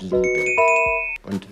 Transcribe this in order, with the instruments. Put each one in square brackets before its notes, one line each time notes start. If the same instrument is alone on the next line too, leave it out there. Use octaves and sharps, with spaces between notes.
[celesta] F#4 B4 D#5
[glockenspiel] C#7
C#7
D#7
[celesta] A#4 E5 B5 [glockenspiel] E7
[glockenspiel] D#7
E7